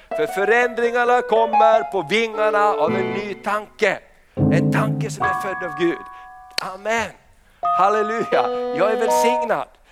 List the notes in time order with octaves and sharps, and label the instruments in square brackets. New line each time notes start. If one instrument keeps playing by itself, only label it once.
[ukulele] E5
F#5
E5
C5
B4
D5
G#5
F5
[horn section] D4 A4
[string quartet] B2 [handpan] A3
[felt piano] D3 D#3 G#3 C4
F#5 B5 C#6 D6 G#6
[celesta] F5 D#6
[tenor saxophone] B3
[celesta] D#5 A#5